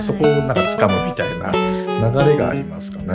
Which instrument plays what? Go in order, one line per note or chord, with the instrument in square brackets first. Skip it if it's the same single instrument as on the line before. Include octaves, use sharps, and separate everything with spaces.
[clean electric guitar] A3 [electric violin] F#5
[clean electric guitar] F#3 [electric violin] E5
[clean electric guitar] G#3
A3
[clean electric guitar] B3 [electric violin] D5
[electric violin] B4
[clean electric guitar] F#3 [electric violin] A4
[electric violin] G#4
[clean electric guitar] E3 [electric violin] G#4
[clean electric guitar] D3
B2
C#3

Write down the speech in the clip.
そこをなんか掴むみたいな流れがありますかね。